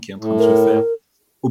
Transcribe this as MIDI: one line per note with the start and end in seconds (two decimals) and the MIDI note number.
0.20 0.79 45
0.39 0.93 70